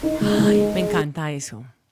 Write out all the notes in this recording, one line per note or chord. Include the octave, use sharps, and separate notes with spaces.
D#4
G#3
G#3